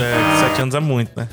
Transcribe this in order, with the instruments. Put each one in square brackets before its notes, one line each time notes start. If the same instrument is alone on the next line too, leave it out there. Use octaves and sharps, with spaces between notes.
[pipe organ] G2 D#3 D#4